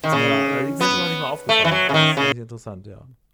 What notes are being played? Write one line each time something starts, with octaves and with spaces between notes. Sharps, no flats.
D#3
C#3
B3
A3
E3
F#3
C#3
D#3
C#3